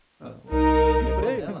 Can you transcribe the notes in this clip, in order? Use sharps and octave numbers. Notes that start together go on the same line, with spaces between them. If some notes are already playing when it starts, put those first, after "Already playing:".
C2 D#4 A#4